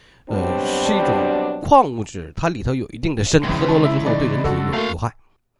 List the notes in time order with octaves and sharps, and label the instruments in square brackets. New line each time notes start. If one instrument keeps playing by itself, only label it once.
[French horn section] B2 F#3 G3 C4 D4
[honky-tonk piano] A#1 E3 [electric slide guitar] C#3 G#3
[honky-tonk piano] B4 A5
E4
E3 D#4 D5
F#4 A4
[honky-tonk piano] A3 A#3 [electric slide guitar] F#4 F5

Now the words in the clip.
呃，是一种矿物质，它里头有一定的砷，喝多了之后对人体有有害。